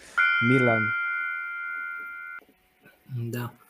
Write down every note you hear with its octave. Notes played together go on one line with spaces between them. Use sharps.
F6 F#6 C7 D7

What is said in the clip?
Milan. Da.